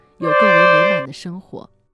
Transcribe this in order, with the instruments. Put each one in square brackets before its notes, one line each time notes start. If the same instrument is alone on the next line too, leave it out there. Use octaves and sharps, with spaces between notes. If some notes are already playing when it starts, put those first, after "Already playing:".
[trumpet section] C5 D5